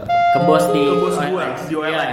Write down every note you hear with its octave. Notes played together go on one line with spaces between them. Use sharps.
F5
F3
G#4